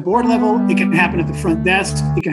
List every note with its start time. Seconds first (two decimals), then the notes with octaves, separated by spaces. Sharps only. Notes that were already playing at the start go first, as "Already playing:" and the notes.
0.13 B3
0.46 G3
1.07 D2
1.42 A3
1.84 D2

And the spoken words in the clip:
board level, it can happen at the front desk, it can